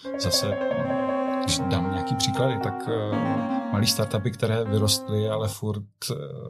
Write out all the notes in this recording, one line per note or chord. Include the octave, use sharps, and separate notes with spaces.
C#4 C5
C#5
C5
C4 C#5
C5
C4 C#5
C5
A#3 C#5
C4 C5
C#5
C5
C#5
C5
C#5
C5
C#4
C4 A#4
A#4
A#4
F#4
D#4
A#3 C#4
C4
A#3
C4
A#3
C4
D#3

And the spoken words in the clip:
zase hm, když dám nějaký příklady, tak uh, malý startupy, které vyrostly, ale furt uh,